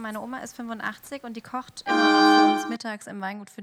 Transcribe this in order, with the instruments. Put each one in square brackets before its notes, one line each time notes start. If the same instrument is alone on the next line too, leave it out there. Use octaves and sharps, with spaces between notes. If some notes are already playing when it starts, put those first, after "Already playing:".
[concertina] G#3 F4 D6 [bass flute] D#4 [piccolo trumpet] G5